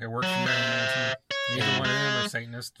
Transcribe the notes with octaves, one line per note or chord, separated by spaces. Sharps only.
F#3
C5 E5
C#5
E4 F#4
G#3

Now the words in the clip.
It worked for Marilyn Manson. Neither one of them are Satanists.